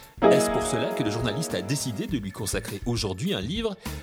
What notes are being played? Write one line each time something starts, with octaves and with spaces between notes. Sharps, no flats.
F#3 A#3 E4 G#4 D#5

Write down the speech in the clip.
Est-ce pour cela que le journaliste a décidé de lui consacrer aujourd'hui un livre?